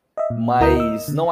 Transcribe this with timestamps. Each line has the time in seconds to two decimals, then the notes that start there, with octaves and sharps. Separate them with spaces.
0.17 D#5 E5
0.30 A#2
0.60 D2 E4 A#4 A#5 D#6 G6
0.76 D#5 E6
1.08 D3